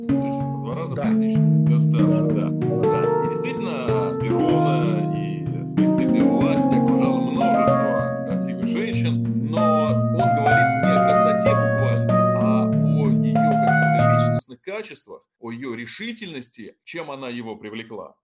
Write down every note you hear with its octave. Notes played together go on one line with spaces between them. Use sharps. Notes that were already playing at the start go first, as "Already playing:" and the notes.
Already playing: A#3
C#3 C#4
C#3
F3
A3
D#3
D#3
F#3 D#4
A#3
C3 F#4
A4
C3
A#4
F3
A#3
C3 A4
C3
F4
D#4
D#3 F4
F#3
C3
C3
F#3 D#4
C4
A#3
C#4
C#3 C#4
C4
C#3 A#3
C4
F3
A3
F5
D#5
C3 C#5
C3
F#3
A#3
A#2
A3
A3 D#5
A#2
C3 F5
F#5
C3 F5
F#3 D#5
F5
D#5
A3
A#2 C#5
A#2
F#3 D#5
A3
D#3
A3
A3 F5
F5
D#3 F#5
F5
A#2 D#5